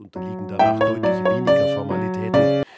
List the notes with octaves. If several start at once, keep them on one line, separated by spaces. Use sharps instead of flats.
F#3
A2 E5 G5
C#5
F#3 D5
C#5
C#3 D5
F#3
C#3 D5